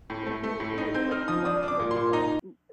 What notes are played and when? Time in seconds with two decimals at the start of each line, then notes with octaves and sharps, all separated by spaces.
0.10 A2
0.26 A3
0.44 A3
0.60 A2
0.78 D#4
0.94 C4 G6
1.11 D#4 F6
1.28 F3 D#6
1.45 D4 D#6
1.63 D4
1.68 D6
1.79 A#2
1.91 C6
1.97 A#2
2.13 D#4 A#5